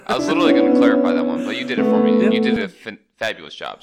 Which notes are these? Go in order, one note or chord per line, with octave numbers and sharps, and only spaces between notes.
D4 E4
B3 C#4
B3 C#4
A3 B3